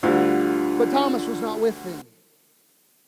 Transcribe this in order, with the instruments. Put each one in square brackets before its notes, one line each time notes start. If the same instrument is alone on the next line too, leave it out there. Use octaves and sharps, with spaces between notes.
[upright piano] D2 D3 G3 [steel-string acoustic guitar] D4 F4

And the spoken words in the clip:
but Thomas was not with them.